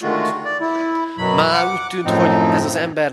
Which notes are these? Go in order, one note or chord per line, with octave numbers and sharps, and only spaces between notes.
D3 D#3 G#3 A3 F4 F#4
D5
E4
F#2 B2 F#3 B5
F#5 D6
F#2 A2 F3 C4 D#4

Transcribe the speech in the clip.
volt. Már úgy tűnt, hogy ez az ember